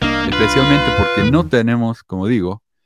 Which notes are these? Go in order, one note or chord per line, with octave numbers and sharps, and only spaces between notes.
C2 A#3 D4 D#5 F5
F4 B4 F5
E2 D#3